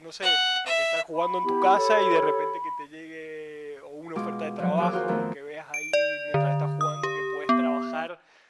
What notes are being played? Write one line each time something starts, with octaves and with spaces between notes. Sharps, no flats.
F#5
E5
B5
B3 E4 G4
G4 A4 C#5
B2 G#3 F4 D6
F3 F#3
D#2 F#4 G#4 D6
F4 F#4 A#4 C5
F2 D#3 A3 B3
D7
D5
D3
D#6
G4
B3